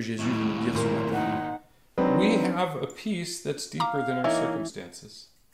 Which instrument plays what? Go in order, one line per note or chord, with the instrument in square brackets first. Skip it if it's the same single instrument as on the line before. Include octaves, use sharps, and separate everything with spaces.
[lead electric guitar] D#2 A2
[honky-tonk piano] G#1 A#2 C6 [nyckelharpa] A#4
[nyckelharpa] D#4 [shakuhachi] F#5
[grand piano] F#3 C4 D4 D#4 B4
[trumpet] F5 [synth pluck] A#5 D6
[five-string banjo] E3 [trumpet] A#3 [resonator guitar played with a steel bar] D#4 C#5 E5